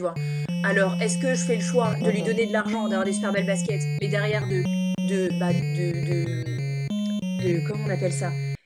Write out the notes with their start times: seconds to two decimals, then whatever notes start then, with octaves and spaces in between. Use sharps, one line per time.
0.16 D3
0.49 F3
1.85 C#3
1.93 D3
2.01 F3
2.09 F#3
2.41 G#3
2.65 G#3
2.73 A3
3.05 G#3
3.37 F3
3.69 D3
4.02 D3
4.33 C#3
4.42 B2
4.50 C#3
4.65 F#3
4.98 F#3
5.30 F3
5.50 C#3
5.62 D3
5.94 C#3
6.03 D3
6.12 C#3
6.26 B2
6.46 B2
6.58 C#3
6.90 G#3
7.22 F#3
7.39 B2
7.47 C#3
7.55 D3
7.75 D3
7.86 C#3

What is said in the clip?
vois. Alors, est-ce que je fais le choix de lui mhm. donner de l'argent, d'avoir des super belles baskets, mais derrière de, de, bah, de, de, de- comment on appelle ça?